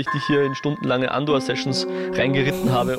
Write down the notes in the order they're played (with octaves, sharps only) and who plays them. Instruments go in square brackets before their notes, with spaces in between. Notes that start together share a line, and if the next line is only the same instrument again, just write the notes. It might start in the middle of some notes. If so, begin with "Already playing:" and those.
[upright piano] C6 G#6 A6
C4
[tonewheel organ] F#3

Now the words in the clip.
ich dich hier in stundenlange Andor-Sessions reingeritten habe